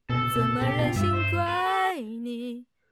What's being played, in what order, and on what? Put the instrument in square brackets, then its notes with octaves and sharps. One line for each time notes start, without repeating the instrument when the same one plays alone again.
[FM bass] B2 [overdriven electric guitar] A4
[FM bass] B2
[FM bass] B2 [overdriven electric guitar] G4
[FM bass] B2 [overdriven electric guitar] F4
[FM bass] G2 [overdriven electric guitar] E5
[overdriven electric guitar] C5
B4
A4